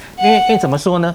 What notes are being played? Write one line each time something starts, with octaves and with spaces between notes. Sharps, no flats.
F#5